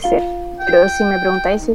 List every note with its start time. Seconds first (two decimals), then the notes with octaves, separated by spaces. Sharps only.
0.02 F4 F5 G7
0.60 G5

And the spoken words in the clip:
ser. Pero si me preguntáis así